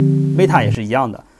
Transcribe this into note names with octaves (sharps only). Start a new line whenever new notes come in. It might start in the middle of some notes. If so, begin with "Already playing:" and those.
Already playing: D3 F3 C4 G4
A2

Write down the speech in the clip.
Meta 也是一样的，